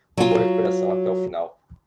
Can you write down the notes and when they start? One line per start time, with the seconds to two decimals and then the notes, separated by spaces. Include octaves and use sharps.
0.17 F#3 F4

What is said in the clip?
uma boa recuperação até o final